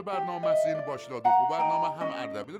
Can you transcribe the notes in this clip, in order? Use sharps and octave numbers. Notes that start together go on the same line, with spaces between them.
G4
D#5 E5
D5
F5 F#5 A#5
D#4 G5 A#5
C#4 D#5